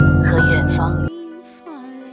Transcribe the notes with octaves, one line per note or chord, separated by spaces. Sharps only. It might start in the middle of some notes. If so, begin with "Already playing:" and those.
Already playing: G1 F2 C3 F6
F#6